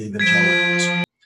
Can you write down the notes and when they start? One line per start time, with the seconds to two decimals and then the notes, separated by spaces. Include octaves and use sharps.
0.19 F3 G#6 B6 D7